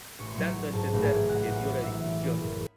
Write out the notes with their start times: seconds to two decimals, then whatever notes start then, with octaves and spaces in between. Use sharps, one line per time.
0.19 A1 C#6
0.27 C6
0.35 F#3 C#6
0.56 F#3
0.73 G#2 A5
0.93 A1
1.01 G#5
1.11 A1
1.28 A1 F#5
1.47 A1
1.65 E3
1.83 A1 E5
2.03 A1
2.21 E3
2.39 F#1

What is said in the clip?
dando a entender que dio la discusión